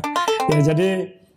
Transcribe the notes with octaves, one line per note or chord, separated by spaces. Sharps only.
D4
F4
A4
C4
E4